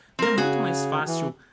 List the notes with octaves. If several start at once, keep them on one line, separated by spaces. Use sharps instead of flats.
C4 A#4
C#3 F#4 G#4
E3